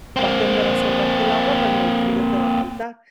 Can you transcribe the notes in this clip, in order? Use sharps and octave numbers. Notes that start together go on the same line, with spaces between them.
A#3 C4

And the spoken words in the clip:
va a tender a sobrarte el agua, pero en el frío te va a faltar.